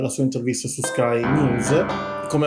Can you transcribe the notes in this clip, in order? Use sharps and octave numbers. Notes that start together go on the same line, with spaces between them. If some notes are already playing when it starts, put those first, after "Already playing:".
C5
C#2 G2
A3 B4
G3 D4